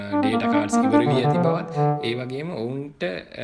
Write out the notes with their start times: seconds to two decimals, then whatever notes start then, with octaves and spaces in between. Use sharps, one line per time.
0.12 D4
0.22 C4
0.33 A#3
0.43 A#3
0.53 D4
0.72 A#3
0.82 C4
0.93 D4
1.06 D3
1.13 C3
1.24 D3
1.34 F3
1.43 E3
1.74 D3